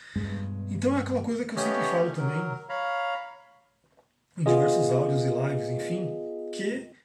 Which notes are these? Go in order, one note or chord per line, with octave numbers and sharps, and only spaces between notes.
G2 B2 G#3
A3 B3 C#4 G4 C#5 D#5
F#3 A#4
C#5 F5 A#5 B5
B3 F4 G#4 D#5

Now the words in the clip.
Então é aquela coisa que eu sempre falo também, em diversos áudios e lives, enfim, que